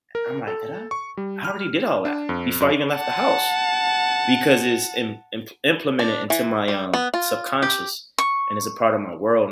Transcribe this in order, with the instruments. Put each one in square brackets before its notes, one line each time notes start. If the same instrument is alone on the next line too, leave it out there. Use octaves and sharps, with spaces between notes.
[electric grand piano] A#4
A4
C#6
G3
F6
D4
F2
F#2
[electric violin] F#5 A5
[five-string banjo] D4
E3
G3
B3
F4
G4
[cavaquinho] C#6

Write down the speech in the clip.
I'm like, did I? I already did all that before I even left the house because it's implemented into my um, subconscious and it's a part of my world